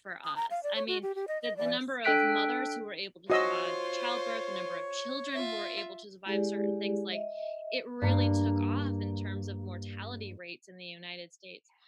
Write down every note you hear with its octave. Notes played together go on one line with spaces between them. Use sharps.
D#6
A#5
F5
D5
C#5
F#4
G4
G4
D#5
D#5
D5
D4 A4 G5 F#6 B6 D7
F4 F#4 C5 C#5 D#5 E6
F4 E5
G#3 E4 G4 G#4 D5
D#5 E5
G2 A#3